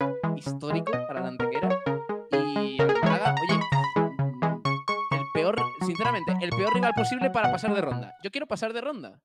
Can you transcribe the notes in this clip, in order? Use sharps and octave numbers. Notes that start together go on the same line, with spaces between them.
C#3 B4
E3 G#3
C#3
E3 G#3
C#5
B2 D#5
F#3
B2 A#4
A#4
F#3
C#5
C#3 A#4
G#3
C#3 G#4
G#3
C#3 A#4
G#4
A#4
E3 G#3 C#5
B4
C#3 F#5
A#5
E3 G#3 C#6
B5
C#3 A#5
B5
E3 G#3
C#3
E3 G#3
C#3 C#6
G#3 C#6
C#3 C#6
G#3
B2 C#6
F#3
C#6
B2 B5
F#3
A#2 C#6
B5
F#3
G#5
A#2 F#5
F#3
B2 F#5
G#3
B2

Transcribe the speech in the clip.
histórico para la Antequera. Y al Málaga, oye, mm, el peor, sinceramente, el peor rival posible para pasar de ronda. Yo quiero pasar de ronda.